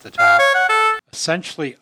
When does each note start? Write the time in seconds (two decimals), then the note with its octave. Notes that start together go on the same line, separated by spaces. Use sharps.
0.19 F5
0.39 C#5
0.55 F#5
0.69 A4